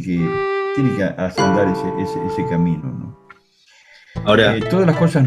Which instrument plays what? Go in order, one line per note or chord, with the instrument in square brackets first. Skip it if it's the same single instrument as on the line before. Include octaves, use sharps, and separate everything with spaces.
[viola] G4
[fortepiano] C#3 E3 G3 [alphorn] A4 [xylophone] F5 B5 F#6
[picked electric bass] D#1 A2 E3
[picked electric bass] C2 A3 B3 [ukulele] D4
[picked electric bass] A#2 [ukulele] A4 E5
[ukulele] E4 D5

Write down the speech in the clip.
que, tiene que andar ese, ese, camino. ¿no? Ahora, eh, todas las cosas